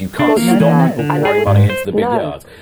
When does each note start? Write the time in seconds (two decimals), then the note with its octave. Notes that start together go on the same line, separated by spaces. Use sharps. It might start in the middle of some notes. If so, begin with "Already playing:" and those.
0.19 D4
0.37 A#3
0.60 E3
0.99 D3
1.25 G#4
1.46 G#2
1.69 C5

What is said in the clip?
You can't stop No, no, people pouring money into the big yards.